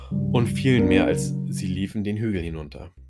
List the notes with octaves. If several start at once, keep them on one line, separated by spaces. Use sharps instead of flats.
D2 G2 C#3 F3 G3
B3 D4 A#4
C#3 F#3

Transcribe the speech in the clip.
und fielen mehr als sie liefen den Hügel hinunter.